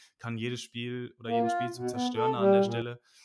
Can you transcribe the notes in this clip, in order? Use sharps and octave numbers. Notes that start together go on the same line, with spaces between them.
A#3
F4
B2
B3
A4
G3
A#2